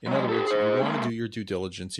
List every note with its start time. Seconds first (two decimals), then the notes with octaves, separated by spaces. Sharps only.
0.07 F#3 G#3
0.29 G4 A4
0.47 G#4 C5
0.82 G#3 A#3